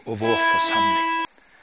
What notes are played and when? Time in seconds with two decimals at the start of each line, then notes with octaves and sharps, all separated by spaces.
0.22 E4
0.66 E4